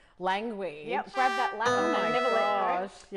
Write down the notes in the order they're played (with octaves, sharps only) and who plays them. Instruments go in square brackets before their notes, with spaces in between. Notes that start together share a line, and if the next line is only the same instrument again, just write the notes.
[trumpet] G4
[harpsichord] B3 [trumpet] E5